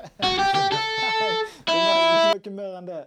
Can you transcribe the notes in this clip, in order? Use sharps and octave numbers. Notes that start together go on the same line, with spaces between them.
F#4
G4
G4
A4
E4